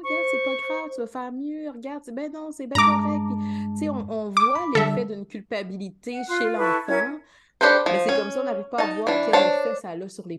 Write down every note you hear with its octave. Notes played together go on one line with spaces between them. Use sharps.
C5 C#6
G2 G#3 A5 A#5 D6
D6
B5
D3 G3 A4 E5
F#5
F4 C6 F#6
F4
E4 A4 B4 C#6
C#4 E4 A#4 G#6
D4 G4 A4 B4 C5
F3
C#4
D#4 A5
E3 D4
D4 C5 C#5 A5